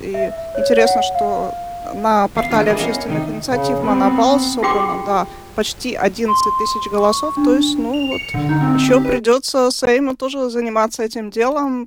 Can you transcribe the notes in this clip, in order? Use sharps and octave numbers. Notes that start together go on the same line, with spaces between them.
E5
C#5
F#5
F5
E2 B3 F5
D#3 E3 A3 D4 F4
E3 G3 G#4 A#4 D#5
B3 C#4 A#4 C#5 D#5 F5
C3 D#3 D#4
C#3
B3 C4
F4 G4 G#4 G5 C6 D6
C6
C#6
D4
F7
C#7
D3
D#4
C4
C4
G4
B4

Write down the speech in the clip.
И интересно, что на портале общественных инициатив Монобал собрано, да, почти 11 тысяч голосов. То есть, ну вот, еще придется Сейму тоже заниматься этим делом.